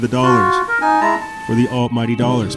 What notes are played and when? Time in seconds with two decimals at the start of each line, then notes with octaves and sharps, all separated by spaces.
0.23 F4 F#4
0.68 A#4
0.81 D#4 G#5
1.01 G#3 E4 A5 A#5
1.21 A5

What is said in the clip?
the dollars, for the almighty dollars.